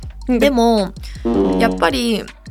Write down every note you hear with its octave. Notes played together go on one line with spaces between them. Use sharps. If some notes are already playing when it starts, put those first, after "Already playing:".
A#2
G2
F#2